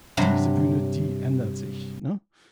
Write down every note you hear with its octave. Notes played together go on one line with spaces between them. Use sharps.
G2 C3 F#3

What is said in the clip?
diese Bühne, die ändert sich. Ne?